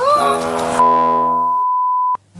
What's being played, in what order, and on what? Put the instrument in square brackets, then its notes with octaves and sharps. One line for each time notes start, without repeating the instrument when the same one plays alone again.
[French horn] E2 [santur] G#4 F5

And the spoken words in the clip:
啊！